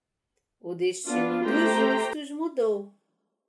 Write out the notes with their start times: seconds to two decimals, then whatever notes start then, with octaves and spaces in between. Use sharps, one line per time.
1.06 B3 D4 F4
1.42 A3 G4 C5 G5 A#5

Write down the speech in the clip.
O destino dos justos mudou.